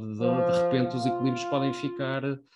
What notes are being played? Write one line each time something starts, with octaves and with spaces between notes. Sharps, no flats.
F3
F4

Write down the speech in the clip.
de, de repente, os equilíbrios podem ficar